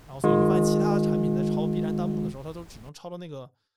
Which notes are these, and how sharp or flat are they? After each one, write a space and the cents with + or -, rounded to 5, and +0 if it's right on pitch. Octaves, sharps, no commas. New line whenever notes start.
D#3 -5 G#3 +0 F4 +45